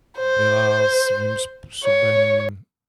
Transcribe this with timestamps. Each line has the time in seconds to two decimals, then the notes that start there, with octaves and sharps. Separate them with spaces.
0.18 C5
1.83 C#5